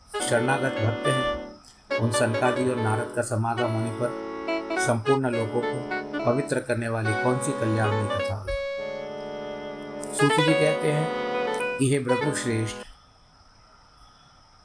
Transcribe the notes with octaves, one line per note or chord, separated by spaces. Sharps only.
G#4
A2 F#3 B3 D4 F#4
A4
B4
C#5
D5
B2 G#3 D4 C#5
D5
C#5
D5
C#5
A4
F#4
A2 F#3 A3 C#4 E4
E4
E4
F#4
G#4
D2 D3 G#3 D4 C#5
A4
F#4
D4
E4
B2 G#3 C#4 F#4
G#4
A4
D5
C#5
C#5
D2 D3 G#3 D4
G#4
A4
B4
D2 C#3 F#3 B3 C#5
B4
A4
B4
B4
B2 G#3 B3 D4 A4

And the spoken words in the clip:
शरणागत भक्त हैं। उन सनकादि और नारद का समागम होने पर संपूर्ण लोगों को पवित्र करने वाली कौन सी कल्याणमयी कथा हुई? सूती जी कहते हैं यह भृगु श्रेष्ठ,